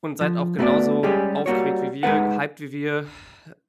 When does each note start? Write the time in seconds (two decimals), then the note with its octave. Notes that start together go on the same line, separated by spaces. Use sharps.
0.21 F3
0.59 A3 B3 F#4 A4 B4 D5
1.03 G3 G#3 C#4 G4 G#4
1.46 G3 A#3 F#4 C#5
2.03 G#3 D#4 B4 F#5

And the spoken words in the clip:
und seid auch genauso aufgeregt wie wir, hyped wie wir,